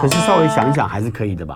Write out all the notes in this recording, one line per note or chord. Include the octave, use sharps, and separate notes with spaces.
A3